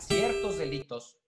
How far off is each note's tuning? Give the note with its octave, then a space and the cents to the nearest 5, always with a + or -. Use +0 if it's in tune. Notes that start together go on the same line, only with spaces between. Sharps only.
G4 +20 E5 +0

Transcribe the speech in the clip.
ciertos delitos,